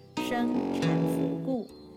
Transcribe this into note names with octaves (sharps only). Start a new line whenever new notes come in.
B1 D#4
F#1
E3